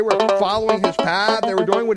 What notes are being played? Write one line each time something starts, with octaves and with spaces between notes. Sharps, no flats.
G3
A3
G3
A3
C#4 E4
C#4 E4
A3 C#4
A#3
A3
G3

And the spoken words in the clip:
were following His path, they were doing what